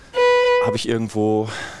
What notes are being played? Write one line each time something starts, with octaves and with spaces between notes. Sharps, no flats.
B4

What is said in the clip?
habe ich irgendwo